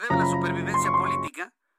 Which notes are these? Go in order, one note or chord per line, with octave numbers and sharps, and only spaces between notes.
F#1 F#2 C#3 F3 A#5
B5
A#5
C6
C#6
C6
C#6